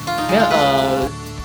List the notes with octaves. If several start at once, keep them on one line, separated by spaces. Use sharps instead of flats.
F4
D#4
G#3
F4
B4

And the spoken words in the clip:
没有呃，